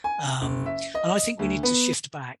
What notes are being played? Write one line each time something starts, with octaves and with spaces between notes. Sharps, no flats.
G#5
F#1
E5
D#5
D2
B3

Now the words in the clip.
Um, and I think we need to shift back.